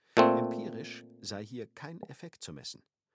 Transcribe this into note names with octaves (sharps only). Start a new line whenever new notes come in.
A#2 A3 C4